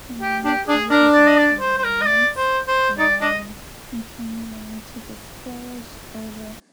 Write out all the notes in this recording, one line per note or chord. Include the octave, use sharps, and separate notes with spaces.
G4
D4 G4
D4 G#4
D4 A#4
D5
D#5
D5
C5
C5
A#4
D#5
D5
C5
C5
D#4 D5
D4 D#5